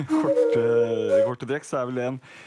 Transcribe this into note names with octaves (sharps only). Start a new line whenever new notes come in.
D#4
C#5
B4
A#4
C#5